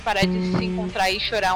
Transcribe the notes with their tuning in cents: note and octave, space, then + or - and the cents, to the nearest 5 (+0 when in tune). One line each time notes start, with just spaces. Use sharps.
F#3 -30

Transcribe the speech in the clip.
parar de se encontrar e chorar